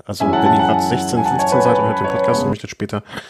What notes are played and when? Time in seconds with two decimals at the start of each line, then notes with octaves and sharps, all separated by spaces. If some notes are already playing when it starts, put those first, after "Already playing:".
0.20 F#2 E3 G#3 C#4 E5 G#5
0.33 F#5 A5
0.46 F#5 A5
0.59 F#5 A5
1.17 G#5
1.25 F#5 A5
1.39 C#5
1.52 B4
1.65 B4
2.04 C#5
2.32 C#3 G#3 B3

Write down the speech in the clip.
Also wenn ihr gerade 16, 15 seid und hört den Podcast und möchtet später